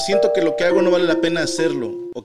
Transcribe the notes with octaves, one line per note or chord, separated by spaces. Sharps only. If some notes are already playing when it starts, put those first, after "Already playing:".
Already playing: E5 G5
A#4 D5
C5
E4
F4
E4
F4